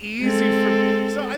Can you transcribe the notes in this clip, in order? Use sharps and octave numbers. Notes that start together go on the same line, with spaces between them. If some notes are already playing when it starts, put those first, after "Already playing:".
G#3 C4 A4